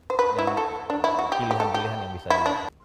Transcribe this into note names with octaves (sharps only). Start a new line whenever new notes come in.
C5
B4
E4
F#4
A4
D4
E4
F#4
G4
G4
A4
G4
E4
D4